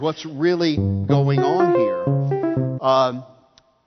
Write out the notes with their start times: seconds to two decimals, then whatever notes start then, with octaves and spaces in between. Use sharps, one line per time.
0.77 G2
1.10 C#3
1.38 F#4
1.60 F4
1.75 C5
2.07 C#3
2.31 G4
2.43 E4
2.57 C3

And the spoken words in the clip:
What's really going on here? Um,